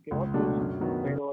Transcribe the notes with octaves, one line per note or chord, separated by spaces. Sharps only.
C#2
B2 F#3 A3 D4
F#2
D#3 F#3 B3
C#3